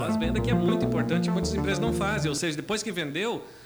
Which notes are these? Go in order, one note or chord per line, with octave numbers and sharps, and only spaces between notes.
A3
B1
A#2
F3
A3
B1
A#2
F3
A3
D#2
D3
F3
D#2
D#2
D3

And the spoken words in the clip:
Pós-venda que é muito importante, muitas empresas não fazem. Ou seja, depois que vendeu,